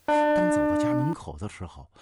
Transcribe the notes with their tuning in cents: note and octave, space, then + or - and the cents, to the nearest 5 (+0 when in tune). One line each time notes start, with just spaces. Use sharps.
D4 +30